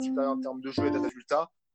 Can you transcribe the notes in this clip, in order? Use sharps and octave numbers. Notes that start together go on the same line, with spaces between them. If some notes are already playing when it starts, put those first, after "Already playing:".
Already playing: C4
D4 F4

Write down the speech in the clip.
supérieures en termes de jeu et de résultats.